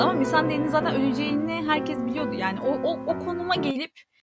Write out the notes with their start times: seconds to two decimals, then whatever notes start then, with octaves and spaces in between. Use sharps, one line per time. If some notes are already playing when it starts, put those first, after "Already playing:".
Already playing: C2 B2 F#3 A3 C4 B4
0.24 B4
0.34 C2 C5
0.80 B2 F#3 A3 C4
1.26 A2
1.72 F#3 C4
2.17 A2 B4
2.63 F#3 C4
3.09 F#2
3.55 D3 F#3 A3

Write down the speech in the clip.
Ama Missandei'nin zaten öleceğini herkes biliyordu. Yani o o, o konuma gelip